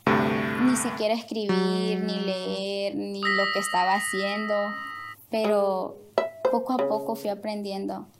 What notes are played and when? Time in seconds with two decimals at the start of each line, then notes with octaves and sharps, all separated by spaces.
0.06 D2 G2 C3 A3
1.49 F#3
3.23 D#6 E6 A#6 B6
5.44 G#3
6.18 E5
6.45 C5
6.79 C#3